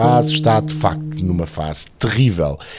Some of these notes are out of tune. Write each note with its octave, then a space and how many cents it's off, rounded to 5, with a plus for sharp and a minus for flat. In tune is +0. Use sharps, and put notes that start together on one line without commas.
D#3 -25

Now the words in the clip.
A AS está de facto numa fase terrível